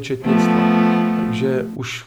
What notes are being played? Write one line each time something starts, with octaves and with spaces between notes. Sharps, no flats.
F3 A3 B3